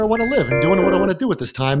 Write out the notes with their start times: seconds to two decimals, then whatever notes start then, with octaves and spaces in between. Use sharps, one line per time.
0.15 G#6 C7
0.51 F4 A#4 D5 C7 D7
0.80 C#4 E4 F4 G#4 B4 C5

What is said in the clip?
I want to live and doing what I want to do at this time.